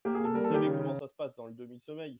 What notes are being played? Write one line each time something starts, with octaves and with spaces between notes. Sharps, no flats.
A#3 G4
G#4
A#3 A4
G3 A#4
A4
D#3 G4
C#3
C#3